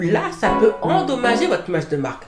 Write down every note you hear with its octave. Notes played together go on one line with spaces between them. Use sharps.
E3
G#3 C#4 F#4 B4
E3
G#3 C#4 F#4 B4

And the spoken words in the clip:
Là, ça peut endommager votre image de marque.